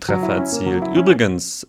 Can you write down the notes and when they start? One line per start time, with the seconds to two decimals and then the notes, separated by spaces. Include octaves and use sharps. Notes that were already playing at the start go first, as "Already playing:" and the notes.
0.08 F#3
0.23 E4
0.38 C#4
0.52 A#3
0.66 F#3
0.82 E4
0.96 C#4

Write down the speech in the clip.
Treffer erzielt. Übrigens